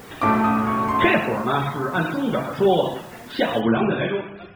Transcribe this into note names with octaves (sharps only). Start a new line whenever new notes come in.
B1 A2 F#3 A3 D6
D#6
C#6
C6